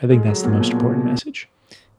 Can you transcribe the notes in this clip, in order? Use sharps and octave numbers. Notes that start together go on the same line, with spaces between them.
G#3
F#3
A#2
B2
B2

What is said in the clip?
I think that's the most important message.